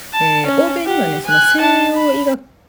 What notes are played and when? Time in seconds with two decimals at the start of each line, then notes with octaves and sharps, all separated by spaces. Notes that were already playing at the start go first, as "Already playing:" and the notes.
0.13 A5
0.46 C#4
0.86 G4 F#5
1.25 G#5 F#6
1.60 D4 A5
1.95 B5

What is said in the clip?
えー、欧米にはねその西洋医学